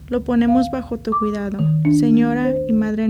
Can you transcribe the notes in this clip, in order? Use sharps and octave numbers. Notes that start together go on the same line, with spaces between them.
F5
D6
D#3
D4
A3
C5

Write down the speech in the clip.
lo ponemos bajo tu cuidado, Señora y Madre